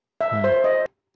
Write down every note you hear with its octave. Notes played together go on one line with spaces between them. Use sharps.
E5
C5
D#5